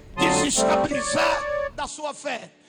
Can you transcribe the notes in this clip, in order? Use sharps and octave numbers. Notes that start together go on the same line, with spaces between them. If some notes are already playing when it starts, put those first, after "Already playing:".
F2 D3 F#3 A5 C6 D#6
G3 A3 C4
C#5 D5